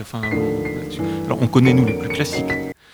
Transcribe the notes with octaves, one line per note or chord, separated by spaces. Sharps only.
B6
D#2 D3 F3 A3 C7
C7
G2 E3 A3
F2 D3 F#3 A#3 C#7
D7
C#7
C#3 F#3 A#3 D#4 C7
B6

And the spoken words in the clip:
Enfin, bon, là-dessus. Alors, on connaît nous les plus classiques,